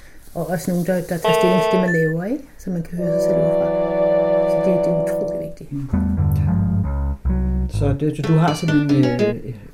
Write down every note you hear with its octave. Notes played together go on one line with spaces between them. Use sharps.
A3 A#4 F7
A6
E3 F#3 D5
E2 G3 A3 B3
E2 G2 D3
G#1 G2 F3 G#3
C#2 C#3
C2 F#3
G#1
A3
D5
D4
D3
C#4
G#3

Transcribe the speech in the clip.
Og også nogen, der, der tager stilling til det, man laver, ikke? så man kan høre sig selv udefra. Så det, det er utrolig vigtigt. Mm. Så det, du har simpelthen øh,